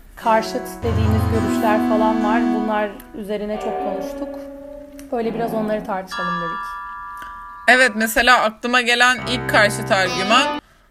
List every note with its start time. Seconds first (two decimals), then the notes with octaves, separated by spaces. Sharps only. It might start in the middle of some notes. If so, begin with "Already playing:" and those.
0.21 F#3 E4
0.82 F2 A2 C#3 F3
1.03 B3 C4
1.33 B3 C4 E4 F#4 E5
2.21 F#4
3.54 G4 A#4 C5 D5 E5 F#5
3.80 C#4 D4 C#5 D5
5.23 F2 E3 F#3 B3 C#4 E4
6.11 A#5 B5 D6 F6 G#6 A6
9.15 C2 C#7
10.06 B3 D#6
10.31 D4 A5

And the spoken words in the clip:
karşıt dediğimiz görüşler falan var. Bunlar üzerine çok konuştuk. Öyle biraz onları tartışalım dedik. Evet mesela aklıma gelen ilk karşıt argüman